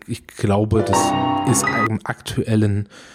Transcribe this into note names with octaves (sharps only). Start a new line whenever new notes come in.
F4 B4 D5
C2 G2 A#5 C#6
C#2
D#6 B6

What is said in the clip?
Ich glaube, das ist im aktuellen